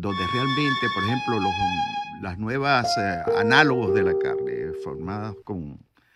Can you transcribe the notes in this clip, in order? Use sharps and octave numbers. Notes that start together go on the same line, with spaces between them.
C#6 A6
G#5
F5
A#4
G4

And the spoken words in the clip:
donde realmente, por ejemplo, los, las nuevas eh, análogos de la carne formadas con